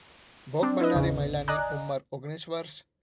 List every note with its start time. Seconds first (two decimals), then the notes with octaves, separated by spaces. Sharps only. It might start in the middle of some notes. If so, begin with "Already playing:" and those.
0.63 C4 D4
0.80 E4 B4 D#5
0.94 A1 E2 C#3
1.48 D5 D#5 G#5 A#5 F#6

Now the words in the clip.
ભોગ બનનારી મહિલાની ઉંમર ઓગણીસ વર્ષ